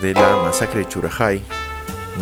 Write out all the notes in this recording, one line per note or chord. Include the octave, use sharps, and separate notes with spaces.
B3 C4 G#4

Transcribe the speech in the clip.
de la masacre de Churajay,